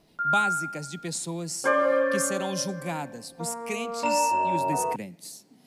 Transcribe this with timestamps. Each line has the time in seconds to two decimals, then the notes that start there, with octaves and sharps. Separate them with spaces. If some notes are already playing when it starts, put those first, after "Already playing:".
0.19 F6
1.64 C#4 C5 D5
3.40 A#3
4.03 D4 A#5 E7
4.31 F#2
4.71 A3 B3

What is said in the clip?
básicas de pessoas que serão julgadas: os crentes e os descrentes.